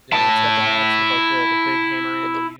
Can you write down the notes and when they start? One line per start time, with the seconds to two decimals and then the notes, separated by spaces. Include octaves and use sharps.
0.12 E4 A5